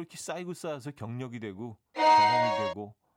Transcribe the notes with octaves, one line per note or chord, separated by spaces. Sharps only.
D#4 F#5 C7
C#5